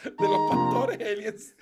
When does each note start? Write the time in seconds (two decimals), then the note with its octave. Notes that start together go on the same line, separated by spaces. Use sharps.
0.20 D#3 G#3 D#4 A#5
0.51 C3 F3 A#3 D4 F4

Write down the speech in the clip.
De los pastores aliens.